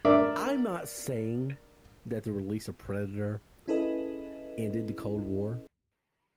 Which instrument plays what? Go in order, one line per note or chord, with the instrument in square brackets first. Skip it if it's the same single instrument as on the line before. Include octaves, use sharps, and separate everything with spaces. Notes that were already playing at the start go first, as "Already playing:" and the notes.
[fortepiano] D4 A#4 D5 E5
[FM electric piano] C#4 E4 G#4 A4 B4 D#5